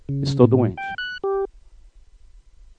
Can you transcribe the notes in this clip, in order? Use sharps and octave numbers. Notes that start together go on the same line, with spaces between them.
C#3
A2
G5
F#6
G4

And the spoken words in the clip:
estou doente.